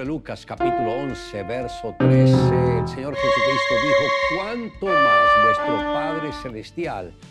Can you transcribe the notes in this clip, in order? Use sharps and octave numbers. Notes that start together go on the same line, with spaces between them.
F4
C3
E1
C#5 C6 C#6 A#6 C7
D5
D4